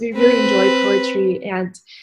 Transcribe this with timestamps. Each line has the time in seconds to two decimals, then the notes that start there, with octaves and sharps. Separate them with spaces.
0.14 C4 B4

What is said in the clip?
we really enjoy poetry. And